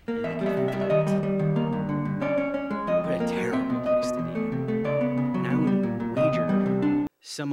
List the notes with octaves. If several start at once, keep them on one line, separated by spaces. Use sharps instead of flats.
A#3
E2 E5
G3
E5
C3
E5
G3
E5
D#3 D#5
G3
G3
D#3
A#3
G2
D3
G2
C#4 D5
C#4
C#4
G#3
F2 D#5
F2
A#3
F#3
C4 E5
B2
B2 D#5
B2
E2
A3
C3
A3
C#3 D5
B3
C#3
F#3
B3
G3
A#2
A#2
C3 D#5
E2
G3
C3
D4